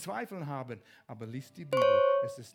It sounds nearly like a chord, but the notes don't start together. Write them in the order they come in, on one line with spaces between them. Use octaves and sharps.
C5 C#6 C#5